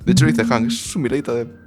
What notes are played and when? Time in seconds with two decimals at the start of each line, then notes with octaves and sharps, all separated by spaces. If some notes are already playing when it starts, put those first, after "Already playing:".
0.08 F#3
0.17 C3
0.25 A#3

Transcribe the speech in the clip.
De hecho, dice Hank, es su miradita de